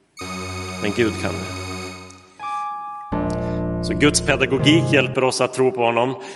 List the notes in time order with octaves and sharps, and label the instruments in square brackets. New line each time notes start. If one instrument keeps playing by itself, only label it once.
[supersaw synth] F#2 D#6 C#7
[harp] G#5 D6
[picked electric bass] D#1 G#3 D4 [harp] A#1
[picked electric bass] G2 D#3 [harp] C3 G#3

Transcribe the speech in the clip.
Men Gud kan det. Så Guds pedagogik hjälper oss att tro på honom.